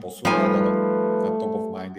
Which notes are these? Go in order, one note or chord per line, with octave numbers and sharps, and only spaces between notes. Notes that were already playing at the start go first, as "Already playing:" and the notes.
F3 G3 A3 D#4 B4 G#5